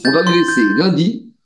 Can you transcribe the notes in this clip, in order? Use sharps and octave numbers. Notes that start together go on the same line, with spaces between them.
G6 A6
C6
G6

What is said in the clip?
On va lui laisser lundi,